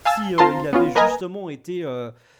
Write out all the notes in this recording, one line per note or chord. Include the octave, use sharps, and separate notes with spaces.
F5 G#5 A5 E6
C4 F4 C5 A5 A#5 C6
B3 C#4 F4
A#3 A#4 B4 D#5 G#5 A#5